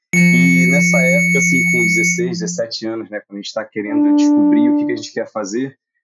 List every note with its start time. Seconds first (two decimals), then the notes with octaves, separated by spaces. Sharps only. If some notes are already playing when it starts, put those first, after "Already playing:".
0.13 F3 C#7
3.89 D4